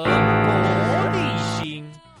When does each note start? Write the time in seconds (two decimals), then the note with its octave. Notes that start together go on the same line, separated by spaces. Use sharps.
0.05 A1 D#3 F#4 G#4 D7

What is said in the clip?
玻璃心。